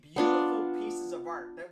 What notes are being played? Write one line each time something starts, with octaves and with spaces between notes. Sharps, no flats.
B3 D4 F4